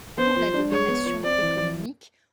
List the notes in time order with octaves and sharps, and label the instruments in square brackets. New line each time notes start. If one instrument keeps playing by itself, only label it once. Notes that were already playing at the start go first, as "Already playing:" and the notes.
[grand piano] B3 [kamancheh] C5
[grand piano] F3
D4
[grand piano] G#3 [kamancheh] C#5
[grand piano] B3
F3
[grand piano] C4 [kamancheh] D5
[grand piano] E3
E3